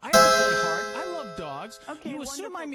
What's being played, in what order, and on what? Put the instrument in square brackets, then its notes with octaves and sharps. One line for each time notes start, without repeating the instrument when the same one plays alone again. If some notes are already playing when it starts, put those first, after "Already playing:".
[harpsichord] G#4 C5 E5